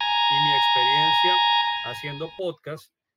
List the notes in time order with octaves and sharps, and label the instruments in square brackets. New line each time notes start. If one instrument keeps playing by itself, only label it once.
[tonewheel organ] G#5 A#5